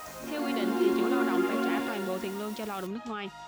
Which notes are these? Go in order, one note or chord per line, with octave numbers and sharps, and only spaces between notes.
A#3 C#4 F4 F#4 F5